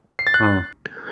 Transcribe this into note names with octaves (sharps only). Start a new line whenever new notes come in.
C7
A6
F#6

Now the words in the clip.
Mm.